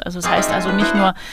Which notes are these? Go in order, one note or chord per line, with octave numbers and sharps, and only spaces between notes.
A#3 C4 G#4 D5 D#5
A#3 D#4 F4 E5
G#3 A4 G#5
D4 B4
B3 E4 F#4 C5
G#4 F5 F#5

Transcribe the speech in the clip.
Also das heißt also nicht nur